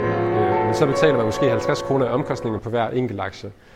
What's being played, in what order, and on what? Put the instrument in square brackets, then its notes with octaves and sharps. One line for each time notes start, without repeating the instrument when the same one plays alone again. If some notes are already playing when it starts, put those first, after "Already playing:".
Already playing: [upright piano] A1 A2 F3 G#3 B3
F4
F#4
A4
C#5
C#5
B4
C#5